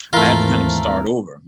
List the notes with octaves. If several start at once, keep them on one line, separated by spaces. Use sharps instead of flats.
D#2 G#2 E3 A3 C4 E4 F4 A#4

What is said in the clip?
I had to kind of start over.